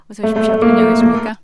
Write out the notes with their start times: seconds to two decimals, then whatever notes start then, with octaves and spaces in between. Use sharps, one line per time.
0.23 A3
0.36 A3
0.49 A3
0.62 A#3
0.81 A3
1.01 A#3